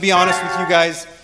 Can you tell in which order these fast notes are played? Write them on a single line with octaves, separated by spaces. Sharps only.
C#5 F5 F#4 A5 G4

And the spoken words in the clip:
be honest with you guys,